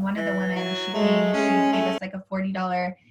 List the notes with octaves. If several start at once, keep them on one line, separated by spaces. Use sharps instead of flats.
E3
F#3
G#3 A3
C#4
A3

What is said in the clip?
One of the women she came she gave us like a $40